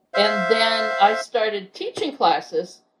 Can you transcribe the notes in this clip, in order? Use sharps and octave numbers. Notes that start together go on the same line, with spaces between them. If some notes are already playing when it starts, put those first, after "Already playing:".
C5 E5 F5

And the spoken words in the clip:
And then I started teaching classes,